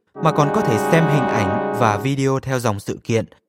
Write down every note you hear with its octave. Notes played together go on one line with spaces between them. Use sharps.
C#3 G3 G#3 D#4 F#4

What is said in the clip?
mà còn có thể xem hình ảnh và video theo dòng sự kiện